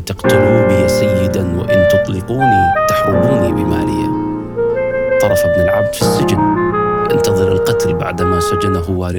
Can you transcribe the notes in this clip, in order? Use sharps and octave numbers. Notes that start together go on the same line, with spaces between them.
A#2 G3 D4 G4 C5
D5
G5
D#5
A#2 F3 G#3 C4 D5
D#4
A#4
C5
C5
C5
D5
A#1 G#2 F3 A#4
F4
D#4
F4
G#4
A#4
G#4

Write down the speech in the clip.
تقتلوا بي سيدا وإن تطلقوني تحربوني بماليا طرف ابن العبد في السجن ينتظر القتل بعدما سجنه والي